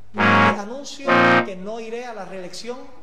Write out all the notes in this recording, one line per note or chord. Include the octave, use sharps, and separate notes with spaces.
G#2 F#3 A#3 C#4
A#2 F3 C4 D#4